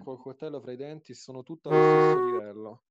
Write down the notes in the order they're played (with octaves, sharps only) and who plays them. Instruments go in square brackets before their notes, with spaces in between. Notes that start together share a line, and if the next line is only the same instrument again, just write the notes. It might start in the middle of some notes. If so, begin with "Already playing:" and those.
[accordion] D#3 [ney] F#4